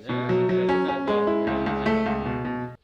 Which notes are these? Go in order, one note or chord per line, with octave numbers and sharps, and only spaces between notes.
B2
F#3
F#3
C#4
C#4
G#3
E4
C#2
C#2
A3
C#2
B2
B2